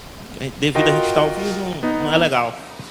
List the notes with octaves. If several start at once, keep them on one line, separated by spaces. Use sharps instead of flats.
F4 F#4 A#4 D#5 G5
B3 D#4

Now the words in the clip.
devido a gente estar ao vivo, não, não é legal.